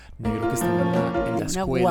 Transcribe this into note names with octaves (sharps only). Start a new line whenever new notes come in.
A#3
F4
F3
C#4
A#3
F4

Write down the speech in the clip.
negro que estaba en la, en la una escuela.